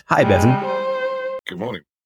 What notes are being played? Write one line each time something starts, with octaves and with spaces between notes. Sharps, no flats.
G3 G#3
C5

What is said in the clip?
Hi, Bevan. Good morning.